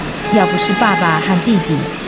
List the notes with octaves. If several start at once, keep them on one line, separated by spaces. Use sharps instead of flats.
G#4
A4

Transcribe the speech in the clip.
要不是爸爸和弟弟，